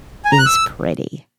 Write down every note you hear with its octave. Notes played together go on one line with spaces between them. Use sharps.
G#5
A#5
F#6
E6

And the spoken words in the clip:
is pretty.